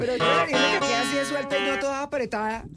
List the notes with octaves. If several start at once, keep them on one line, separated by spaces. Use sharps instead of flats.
A#2 E3 G#3
F3 G#3 D4
C#3 C#4
G3